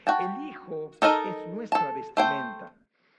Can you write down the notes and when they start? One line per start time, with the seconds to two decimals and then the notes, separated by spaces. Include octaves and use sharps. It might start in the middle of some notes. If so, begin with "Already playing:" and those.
0.07 F#4 G5 A5
1.02 D#4 A4 A#4 D#5
1.72 A4 A5
2.17 A3 C5 G5